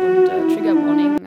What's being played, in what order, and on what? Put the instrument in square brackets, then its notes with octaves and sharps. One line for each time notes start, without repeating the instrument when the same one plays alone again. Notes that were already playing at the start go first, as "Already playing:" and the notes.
Already playing: [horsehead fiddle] F#4
E4
D4